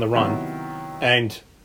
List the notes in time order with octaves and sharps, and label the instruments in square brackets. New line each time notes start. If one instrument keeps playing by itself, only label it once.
[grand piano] C3 D#3 F#3 B3 E4